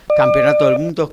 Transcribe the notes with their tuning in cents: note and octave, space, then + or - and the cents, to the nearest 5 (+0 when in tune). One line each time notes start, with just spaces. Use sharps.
D5 +35